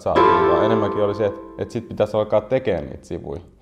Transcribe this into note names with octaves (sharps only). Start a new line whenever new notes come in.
E4 F4 G4 A4